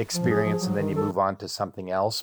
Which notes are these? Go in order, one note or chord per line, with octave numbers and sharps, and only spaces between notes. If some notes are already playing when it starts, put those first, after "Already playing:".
F3
G#4
F3
F#3
D#3
A4